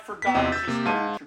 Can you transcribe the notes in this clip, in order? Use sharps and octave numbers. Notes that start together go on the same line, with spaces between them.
B3 B6
E2 C3 C4 F4 D#5
E6 G6 A6
C3 A#3
G#2 F5 A5 D#7